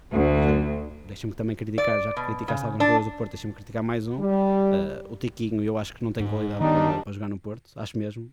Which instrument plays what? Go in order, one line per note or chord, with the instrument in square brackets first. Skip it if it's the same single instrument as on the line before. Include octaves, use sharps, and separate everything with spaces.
[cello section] D2
[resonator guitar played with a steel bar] D5
B2
C#3
D4
[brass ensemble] G3
[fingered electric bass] G#2
[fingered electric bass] D#3 B3 [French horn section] G3 D4 [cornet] D#4